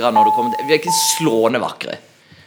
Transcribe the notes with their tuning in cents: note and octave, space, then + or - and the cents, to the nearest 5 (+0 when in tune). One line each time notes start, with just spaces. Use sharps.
A5 -40
A5 +20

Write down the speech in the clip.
grann når det kommer til Vi er ikke slående vakre.